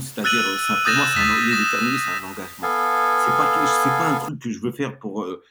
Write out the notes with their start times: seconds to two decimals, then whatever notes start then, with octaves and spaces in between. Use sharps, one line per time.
0.24 E6 F#6 A6 D#7 F#7
0.85 D#6 G6 A6 A#6 E7
1.16 A6 B6
1.50 D#6 A#6 E7
2.63 B3 A4 F5 G#5